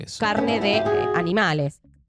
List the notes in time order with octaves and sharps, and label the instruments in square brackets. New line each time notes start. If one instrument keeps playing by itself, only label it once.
[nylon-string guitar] D4
B3 C#4
D4 E4
E4 F#4
F4 G4
F#4 G#4